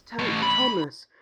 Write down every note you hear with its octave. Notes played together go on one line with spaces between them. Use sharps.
A3 C#4
B5